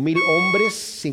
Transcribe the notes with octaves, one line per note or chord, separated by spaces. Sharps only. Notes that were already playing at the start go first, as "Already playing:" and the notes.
C#6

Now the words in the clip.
mil hombres, sin